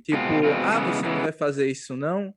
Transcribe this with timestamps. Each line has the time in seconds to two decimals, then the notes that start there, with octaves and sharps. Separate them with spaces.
0.13 B2 G#3 C4 F4
0.43 B2 G#3 C4 F4
0.74 C#3 E3 G#3 B3
1.04 C#3 E3 G#3 B3